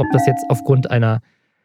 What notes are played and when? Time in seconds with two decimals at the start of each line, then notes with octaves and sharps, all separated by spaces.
0.03 D#4
0.10 C#4
0.18 F5